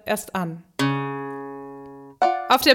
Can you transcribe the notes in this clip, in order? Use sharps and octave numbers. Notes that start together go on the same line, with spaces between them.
C#3
F4 D5 F#5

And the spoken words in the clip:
erst an. Auf der